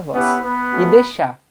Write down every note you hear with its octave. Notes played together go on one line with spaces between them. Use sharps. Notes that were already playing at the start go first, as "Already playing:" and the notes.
B3 C#4 E4 G4 B4
B3 B4
A3 C#4 F#4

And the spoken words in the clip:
voz e deixar